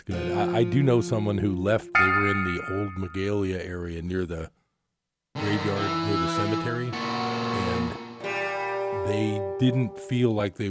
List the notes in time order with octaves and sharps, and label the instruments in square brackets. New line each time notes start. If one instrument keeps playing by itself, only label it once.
[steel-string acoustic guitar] F3 F4
[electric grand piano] D#6 F6 A6 C7 C#7 D#7
[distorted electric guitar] D3 D#3
E3
A#2 F#4
[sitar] A#2 G3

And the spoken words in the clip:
good. I, I do know someone who left. They were in the old Magalia area near the graveyard, near the cemetery, and they didn't feel like they